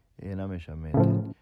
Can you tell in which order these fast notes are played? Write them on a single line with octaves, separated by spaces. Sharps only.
C#3 A2 F3